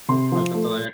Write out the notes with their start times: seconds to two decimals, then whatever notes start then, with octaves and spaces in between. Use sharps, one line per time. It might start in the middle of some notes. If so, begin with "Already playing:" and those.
0.09 C3 C6
0.32 F3
0.54 A3